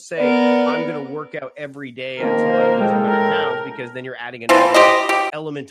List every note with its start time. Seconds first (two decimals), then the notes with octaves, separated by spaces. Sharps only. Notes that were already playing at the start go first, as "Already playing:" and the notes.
0.17 B3 A#4 D5
2.20 D#3 F3 A#3 C4 A#4
2.49 C5
2.80 A2 G#3 A4 G5
3.09 A#4
4.49 E3 F3 C4
4.74 G4 C5 D#5
5.09 G4